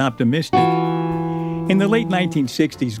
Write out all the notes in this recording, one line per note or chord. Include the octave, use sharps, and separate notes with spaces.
E3 F4 F#4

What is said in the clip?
optimistic. In the late 1960s,